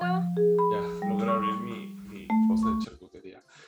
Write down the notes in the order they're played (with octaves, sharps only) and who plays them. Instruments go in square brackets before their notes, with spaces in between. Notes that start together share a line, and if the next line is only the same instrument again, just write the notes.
[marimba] F3
G#4
B5
G3
C#6
C#6
A3
C#6